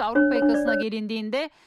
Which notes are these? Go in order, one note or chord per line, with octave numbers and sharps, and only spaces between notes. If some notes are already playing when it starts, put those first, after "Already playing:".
D4 C#5
C#5
D4
D5
C#5